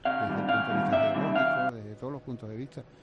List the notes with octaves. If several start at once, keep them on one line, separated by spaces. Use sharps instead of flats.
C3 F5
D#3 G3
C3 F5
D#3 G3
C3 E5
D#3 G3
C3 F5